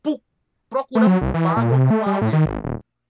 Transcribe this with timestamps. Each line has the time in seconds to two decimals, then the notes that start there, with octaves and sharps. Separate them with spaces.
0.95 A3
1.07 F#3
1.22 C2
1.34 E3
1.57 A#2
1.72 C3
1.90 A3
2.06 G3
2.21 A2
2.33 D#3
2.46 G#1
2.64 D#1